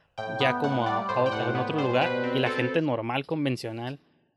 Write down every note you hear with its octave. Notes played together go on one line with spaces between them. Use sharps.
A2 G5
B3
A2 F#5
G3 D5
A2 C5
G5
A2 F#5
B3
G3 C5
B2 B4
C4
C4 A4